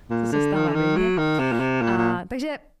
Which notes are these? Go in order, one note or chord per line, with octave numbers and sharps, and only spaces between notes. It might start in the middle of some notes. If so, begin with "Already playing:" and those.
A#2
D3
D#3
D3
D#3
F#3
D#3
C3
A#2
C3
A#2
A#2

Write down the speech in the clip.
to se stává běžně. A, takže